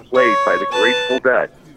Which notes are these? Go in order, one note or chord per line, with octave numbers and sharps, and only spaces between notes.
C#5
B4 A5